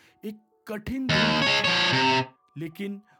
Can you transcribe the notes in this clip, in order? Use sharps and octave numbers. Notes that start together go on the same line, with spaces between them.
D#2
G#3 C#5
F3 C#5
C3